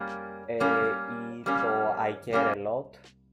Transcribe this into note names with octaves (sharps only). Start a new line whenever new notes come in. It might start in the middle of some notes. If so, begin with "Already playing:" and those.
Already playing: G3 A#3 C#4
G3 A#3 C#4
G3 A#3 C#4
G3 A#3 C#4